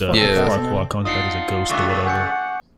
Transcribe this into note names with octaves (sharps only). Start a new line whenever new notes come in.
C4 A4
B3 D4 D#4 F4 D#6 C7 C#7
G2 C#3 A3 C#6 D6 F#6
F#5 G#5 G6 C#7